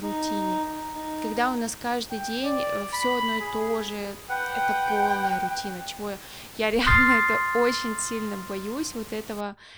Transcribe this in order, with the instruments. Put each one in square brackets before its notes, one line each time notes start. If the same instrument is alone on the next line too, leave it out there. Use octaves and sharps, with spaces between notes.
[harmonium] D#4
D#4
[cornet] G5
D5
B5
G#4
[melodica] B4 F#5 [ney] G5
[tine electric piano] C6 D#6 F6 A6 C7